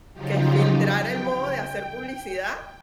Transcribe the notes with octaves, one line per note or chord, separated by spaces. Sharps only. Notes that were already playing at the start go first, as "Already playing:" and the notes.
C#3 F3 F#3 D#4 F4 G4
G5